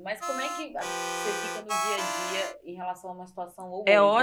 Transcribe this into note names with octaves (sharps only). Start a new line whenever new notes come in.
F4 E6
F3 G4 B4
E5 G#5 C#6
D4 E4 F4